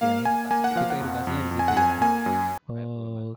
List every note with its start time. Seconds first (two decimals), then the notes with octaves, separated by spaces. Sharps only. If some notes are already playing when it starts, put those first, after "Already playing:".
0.01 A#3 F5
0.25 A#3 G#5
0.51 A#3 G#5
0.64 F#5
0.76 F3 F5
0.90 F#5
1.01 F2
1.27 F2
1.51 F2
1.59 G#5
1.68 F#5
1.76 F2 G#5
2.01 A#3 G#5
2.26 F#2